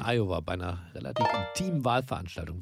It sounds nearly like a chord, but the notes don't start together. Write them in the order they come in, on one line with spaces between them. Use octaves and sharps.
D#5 A#4 A5 F5 D5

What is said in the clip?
in Iowa bei einer relativ intimen Wahlveranstaltung.